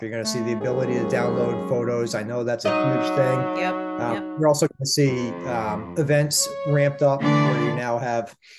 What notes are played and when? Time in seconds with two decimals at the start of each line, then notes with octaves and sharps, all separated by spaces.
0.23 A3
0.60 D#2 F#3 G#3 C#4 G#4
2.65 F#3 D#4 D#5
5.05 F2
6.40 C#5
7.20 D3 E3 A3 D4 D5